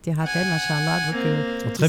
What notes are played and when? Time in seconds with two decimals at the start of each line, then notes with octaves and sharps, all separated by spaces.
0.22 F#5 G#5
1.12 A#3 C4